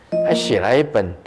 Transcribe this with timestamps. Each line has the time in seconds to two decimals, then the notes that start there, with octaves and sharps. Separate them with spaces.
0.12 F3 D#5
0.31 A#3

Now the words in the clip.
还写了一本